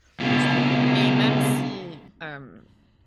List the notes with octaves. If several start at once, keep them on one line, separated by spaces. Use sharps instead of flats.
C#2 B2